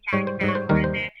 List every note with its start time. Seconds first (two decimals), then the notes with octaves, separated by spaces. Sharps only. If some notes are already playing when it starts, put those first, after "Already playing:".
0.13 G#2 G3 C#5
0.27 C5
0.41 G#2 G3
0.49 C#5
0.55 C5
0.69 D#2 D#3 G3 A#4
0.84 C5